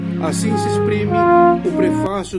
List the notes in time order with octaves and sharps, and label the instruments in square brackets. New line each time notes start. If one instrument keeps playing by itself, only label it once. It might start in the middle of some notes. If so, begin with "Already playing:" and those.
Already playing: [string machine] G#2 F3 G#3 C#4
[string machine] G#2 D#3 G3 [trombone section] G#4
[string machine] F3 A#3 C#4 [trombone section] F4
[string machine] A#2 G#3 C#4 [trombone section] D#4